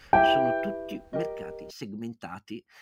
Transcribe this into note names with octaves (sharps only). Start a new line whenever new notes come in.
E4 G4 B4 E5 G5
G4 A#4 D#5